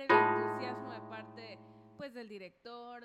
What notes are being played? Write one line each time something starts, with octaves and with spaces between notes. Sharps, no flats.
A2 G#3 D#4 F4 G#4 A5